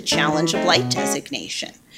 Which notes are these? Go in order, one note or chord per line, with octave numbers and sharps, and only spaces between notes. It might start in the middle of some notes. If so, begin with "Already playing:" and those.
E3 A3 D4
E3
A3 C4 D#4
B2
G#3 C#4 F#4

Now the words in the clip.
challenge a blight designation.